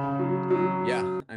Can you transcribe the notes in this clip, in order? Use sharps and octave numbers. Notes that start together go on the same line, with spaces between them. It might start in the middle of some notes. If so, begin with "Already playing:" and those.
Already playing: C#3
F#3
F#3